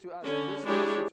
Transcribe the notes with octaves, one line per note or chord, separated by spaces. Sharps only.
D3 C#4
G#3 D4 E4 G4 G#4 C#5